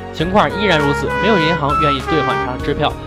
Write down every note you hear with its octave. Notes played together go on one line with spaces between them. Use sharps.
A#4
B4
E6
G4